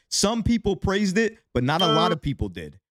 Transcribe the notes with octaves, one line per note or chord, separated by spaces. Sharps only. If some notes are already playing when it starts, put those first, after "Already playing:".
A3 G7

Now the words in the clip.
Some people praised it, but not a lot of people did.